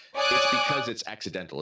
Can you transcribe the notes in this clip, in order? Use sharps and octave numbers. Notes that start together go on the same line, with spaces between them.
C#5 D5 G#5 D6 D#6 F#6